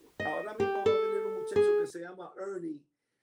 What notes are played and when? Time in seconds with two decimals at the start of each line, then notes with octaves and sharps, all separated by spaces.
0.20 D#5
0.60 G4
0.86 A4
1.56 G#4